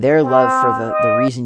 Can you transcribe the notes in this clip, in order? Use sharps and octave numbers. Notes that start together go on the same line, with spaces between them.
C4
D#5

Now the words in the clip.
their love for the the reason